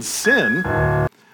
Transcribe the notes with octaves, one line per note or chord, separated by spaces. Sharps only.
G#6
D1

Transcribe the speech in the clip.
sin,